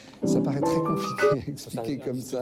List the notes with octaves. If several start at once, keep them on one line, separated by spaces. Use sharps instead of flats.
E3 G3 B3 C4 D4 E4
C#4
D#3 E4 B4 A5 C6
G3 D6
D#6
G#4 D5 D#6 F#6 B6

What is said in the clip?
ça paraît très compliqué à expliquer comme ça.